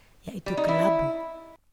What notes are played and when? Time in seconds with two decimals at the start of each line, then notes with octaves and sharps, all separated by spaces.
0.46 G3
0.57 D#4
0.68 E4